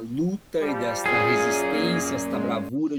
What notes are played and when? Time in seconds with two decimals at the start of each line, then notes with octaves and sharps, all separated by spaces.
0.61 F3 G3
1.06 A#2 F#3 C#4 F4 G#4
1.73 A#3
2.31 G#3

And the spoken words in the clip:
luta e desta resistência, esta bravura